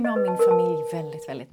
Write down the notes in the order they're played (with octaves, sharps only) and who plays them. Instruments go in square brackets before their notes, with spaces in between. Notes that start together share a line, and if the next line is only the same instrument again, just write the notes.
[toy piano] D#5
B4
A5
A#4
A5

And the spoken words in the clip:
mig om min familj väldigt, väldigt